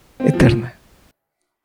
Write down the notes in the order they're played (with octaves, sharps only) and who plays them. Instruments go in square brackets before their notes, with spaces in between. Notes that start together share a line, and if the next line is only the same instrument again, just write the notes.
[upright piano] C4
F3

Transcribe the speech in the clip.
eterna.